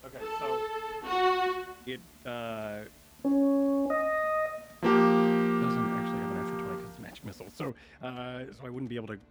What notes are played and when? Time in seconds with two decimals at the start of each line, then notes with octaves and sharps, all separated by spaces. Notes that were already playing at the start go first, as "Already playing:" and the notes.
0.20 A4
1.04 F#4
3.24 C#4
3.90 D#5
4.82 F3 A#3 G4